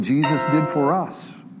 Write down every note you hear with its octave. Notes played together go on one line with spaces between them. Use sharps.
F4 C5 E5 A#5